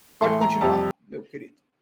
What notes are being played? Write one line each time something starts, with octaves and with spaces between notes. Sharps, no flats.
A2 E3 A3 C6
A#5
F2 C3 G3 A5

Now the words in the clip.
pode continuar, meu querido.